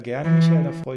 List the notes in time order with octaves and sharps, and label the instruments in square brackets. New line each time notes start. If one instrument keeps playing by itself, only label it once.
[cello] E3